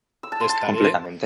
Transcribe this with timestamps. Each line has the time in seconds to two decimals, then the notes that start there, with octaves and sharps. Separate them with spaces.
0.23 E6
0.32 A5
0.40 C6
0.49 A5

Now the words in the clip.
estaré